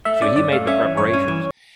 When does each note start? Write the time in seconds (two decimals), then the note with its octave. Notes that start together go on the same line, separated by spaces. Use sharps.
0.05 A3 E5
0.21 C#4 D5
0.36 G2 D5
0.52 A3 F5
0.67 C#4 E5
0.83 E3
0.97 G2 C#5
1.13 C#4
1.28 E3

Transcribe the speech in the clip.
So he made the preparations.